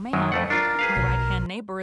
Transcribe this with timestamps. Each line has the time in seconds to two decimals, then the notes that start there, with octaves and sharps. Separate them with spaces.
0.13 F#2 D#3 F#3
0.32 F2 A3 F#5
0.50 D4 F4 A#4
0.79 G#4 B4 F5
0.96 B1